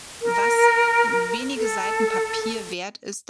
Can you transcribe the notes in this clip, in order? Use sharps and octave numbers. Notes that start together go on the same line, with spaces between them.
A#4
A4